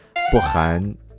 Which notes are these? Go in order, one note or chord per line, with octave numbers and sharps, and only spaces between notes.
F5
F#5
G5
A5
G#5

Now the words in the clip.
不含。